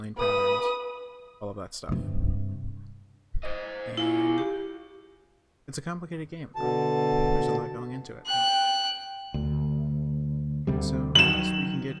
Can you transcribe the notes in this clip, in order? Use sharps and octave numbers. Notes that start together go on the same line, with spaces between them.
B4 D#6
G2 C3
C5 D#5
E4 F4 G#4
G4
B2 D3 A5
G5 F#6
D2
D2 C3 G3
D#3 F#3 E7 F#7